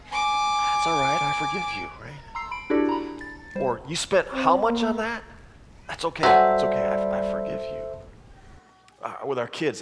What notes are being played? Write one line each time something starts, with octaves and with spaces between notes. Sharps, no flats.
G#5 D6
A#5 C6 E6 C7
B5 D7
D4 E4 F#4 G4 A4 D5
A#5 B5
A6
G3 C5
C4
A#3
F#3 G3 A4 C5 E5 G#5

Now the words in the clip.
That's all right, I forgive you, right? Or you spent how much on that? That's okay, it's okay, I, I forgive you uh, with our kids.